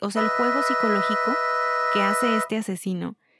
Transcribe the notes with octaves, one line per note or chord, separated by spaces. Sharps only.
B4 D#5 E5